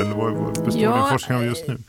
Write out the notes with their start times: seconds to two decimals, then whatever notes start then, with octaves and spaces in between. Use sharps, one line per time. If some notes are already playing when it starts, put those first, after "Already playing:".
Already playing: D#4 G#4
0.14 G#3
0.34 E3
0.55 E3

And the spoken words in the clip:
Eller vad, vad består ja, din forskning av just nu?